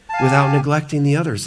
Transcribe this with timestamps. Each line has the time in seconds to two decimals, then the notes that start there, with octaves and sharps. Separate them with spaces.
0.09 A5
0.14 F5
0.18 G#5
0.22 G4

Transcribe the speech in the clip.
without neglecting the others.